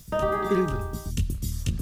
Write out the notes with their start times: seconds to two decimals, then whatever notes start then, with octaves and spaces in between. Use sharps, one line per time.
0.12 D#4
0.22 G4
0.32 G#4
0.42 G4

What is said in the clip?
1분.